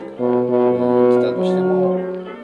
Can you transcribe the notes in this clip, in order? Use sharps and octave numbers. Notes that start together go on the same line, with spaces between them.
B2
B2
B2
F#3